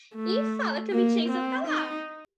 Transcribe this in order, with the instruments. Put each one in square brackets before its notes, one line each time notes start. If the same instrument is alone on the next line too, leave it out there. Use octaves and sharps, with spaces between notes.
[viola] A3
A#3
C4
D#4